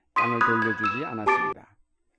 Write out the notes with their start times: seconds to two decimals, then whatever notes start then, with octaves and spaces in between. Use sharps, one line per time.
0.16 C6 D#6 B6 D#7
0.41 B5 D#6 F#6 G#6
0.62 G#6
0.84 E6 E7
1.26 G4 A5 D6 A6 D7